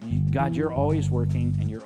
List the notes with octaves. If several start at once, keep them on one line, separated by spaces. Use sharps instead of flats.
G1
E3
G1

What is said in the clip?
God, you're always working and you're